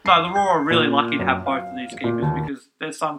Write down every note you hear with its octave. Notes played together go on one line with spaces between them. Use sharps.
C7
G6
A#2
F#2
F5
A#2
D#2